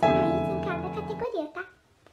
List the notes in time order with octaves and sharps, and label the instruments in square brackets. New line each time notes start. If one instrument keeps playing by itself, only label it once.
[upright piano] F1 E2 D3 [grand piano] E5 G#5